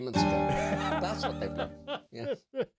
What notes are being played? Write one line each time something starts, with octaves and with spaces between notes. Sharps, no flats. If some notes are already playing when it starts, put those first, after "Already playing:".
D#2 G3 D4 G#5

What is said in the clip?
months ago. That's what they've done. Yeah.